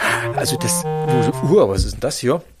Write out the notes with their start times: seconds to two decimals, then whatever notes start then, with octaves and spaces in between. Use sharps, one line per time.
0.08 A#2
0.21 A#2
0.33 C#3
0.45 D#3
0.58 F3
0.82 D#3
1.06 D#3
1.32 C3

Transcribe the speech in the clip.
also das, wo so, uh, was ist denn das hier?